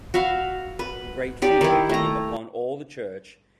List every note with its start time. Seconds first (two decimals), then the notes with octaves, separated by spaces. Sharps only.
0.14 F#4 E5 F5 B5
0.79 B4
1.42 D#4 G4 D5
1.61 D#3 E4
1.89 A3 A#5